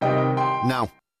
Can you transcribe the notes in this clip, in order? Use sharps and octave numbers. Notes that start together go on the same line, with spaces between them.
C3 D#3 G3 D#5 G5
G5 C6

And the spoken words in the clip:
Nào,